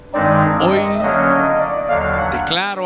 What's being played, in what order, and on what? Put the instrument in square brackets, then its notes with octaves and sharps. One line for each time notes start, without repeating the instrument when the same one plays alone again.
[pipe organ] G2 D#3 G#3 C4 D#4 [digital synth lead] D5
[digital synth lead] D#5
E5
[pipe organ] D3 F#3 A#3 C#4 [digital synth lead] D#5
[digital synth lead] D#5
D5
[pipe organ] D#2 D3 F#3 [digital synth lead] F5
[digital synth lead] F#5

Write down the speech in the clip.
Hoy declaro,